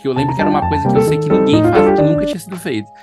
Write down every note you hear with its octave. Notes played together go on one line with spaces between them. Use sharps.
C3 A5
A#5
G3 D4 F4 A5
G5
F2 A5
A5
C3 G3 A#3 G5
A4
D#3 A4
G3 C4 D#4 A4
A2 D#4
F4
G3 D4 F4 A4
G4
D#3 D4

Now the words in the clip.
Que eu lembro que era uma coisa que eu sei que ninguém faz, que nunca tinha sido feito.